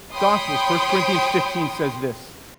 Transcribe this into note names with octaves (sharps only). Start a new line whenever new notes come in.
C#5 G5 B5 C6 D#6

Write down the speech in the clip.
gospels? 1 Corinthians 15 says this.